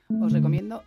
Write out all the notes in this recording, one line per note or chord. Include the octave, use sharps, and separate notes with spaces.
A3
D3